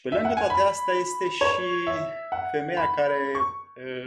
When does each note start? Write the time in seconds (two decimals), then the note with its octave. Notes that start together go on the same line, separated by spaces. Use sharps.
0.12 E5
0.25 F#5
0.37 G#5
0.50 B5
1.41 C#5
1.87 E5
2.32 F#5
2.77 B5
3.35 C#6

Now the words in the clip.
pe lângă toate astea este și femeia care uh,